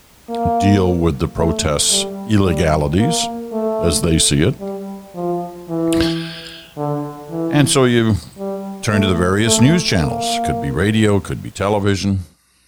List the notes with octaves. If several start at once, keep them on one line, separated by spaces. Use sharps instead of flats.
A#3
A3
G3
G3
A#3
A3
G3
F3
E3
D3
E3
G3
A3
A3
A#3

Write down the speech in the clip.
deal with the protests' illegalities as they see it. And so you turn to the various news channels. Could be radio, could be television,